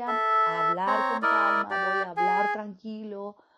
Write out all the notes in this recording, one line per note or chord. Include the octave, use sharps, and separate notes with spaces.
A4 E5
C4 C#5 A#5
E4 A#4 D5 D#5
G4 D5
G#4 G#5